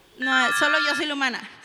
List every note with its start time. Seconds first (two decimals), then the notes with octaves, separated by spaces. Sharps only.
0.22 A6
0.32 F6
0.42 D6
0.52 G#6
0.62 D6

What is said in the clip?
No, solo yo soy la humana.